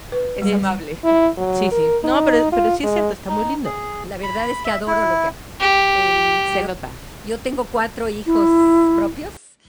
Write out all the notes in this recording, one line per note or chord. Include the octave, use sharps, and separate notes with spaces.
B4
G3
E4
F#3
A#4
D#4
F4
G#3
D#4
G#4
B5
E5
E4
G4
E4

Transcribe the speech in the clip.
Es, Es- amable. Sí, sí. No, pero, pero sí es cierto, está muy lindo. La verdad es que adoro lo que hago. El- Se yo- nota. Yo tengo cuatro hijos propios